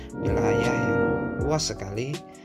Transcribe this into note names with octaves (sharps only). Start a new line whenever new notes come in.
F#1 C2 A#3 D4 A#4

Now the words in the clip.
wilayah yang luas sekali,